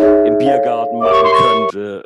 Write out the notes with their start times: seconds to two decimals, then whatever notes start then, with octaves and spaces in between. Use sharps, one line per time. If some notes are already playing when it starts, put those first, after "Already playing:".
Already playing: D#4 G#4 C#5 E5
0.46 A4 C#5 F5
1.01 G4 A#4 C#5 E5 D6
1.12 C#6
1.24 C6
1.34 C#6